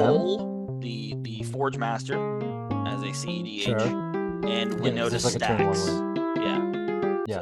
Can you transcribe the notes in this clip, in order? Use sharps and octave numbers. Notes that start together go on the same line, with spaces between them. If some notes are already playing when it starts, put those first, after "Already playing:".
Already playing: C4
G#3
G3
C3
C#3
C3
A#2
A#2
C3
C#3
C3
C#3 G#3
C3
A#3
A#2
G#2 C#4
C3
C#3
F3
G#3
G3 E4
E3
G3 G4
F3
G3 G#4
F3
E3 G4
F3
E4
G3
E4
E4
G3
F4
G#3 F4
G3 G#4
G3 G4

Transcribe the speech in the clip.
Koll, the the Forge Master, as a CEDH, Sure. and Yeah, Winota there's like a turn one stacks. win. Yeah, Yeah.